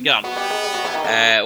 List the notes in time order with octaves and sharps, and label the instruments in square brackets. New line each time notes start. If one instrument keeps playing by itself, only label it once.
[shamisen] F#3 F#4 [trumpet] B3
[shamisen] G3 G4
G#3 G#4
G3 G4
F#3 F#4
E3 E4
D#3 D#4
D3 D4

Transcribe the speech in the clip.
grann. Eh,